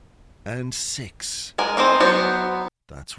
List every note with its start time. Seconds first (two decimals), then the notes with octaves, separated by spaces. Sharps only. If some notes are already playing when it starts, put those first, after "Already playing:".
1.58 G#3 A#4 G#5
1.77 E3 C4 D#4 C5
2.00 F#3 B3 C5